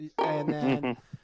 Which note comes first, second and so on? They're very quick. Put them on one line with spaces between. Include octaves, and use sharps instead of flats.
A#4 G4 F3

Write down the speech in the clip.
and then